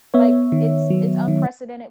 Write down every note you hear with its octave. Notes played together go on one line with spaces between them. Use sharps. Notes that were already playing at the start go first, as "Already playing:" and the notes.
B3 C#5 E5
D#3
F#3
D#3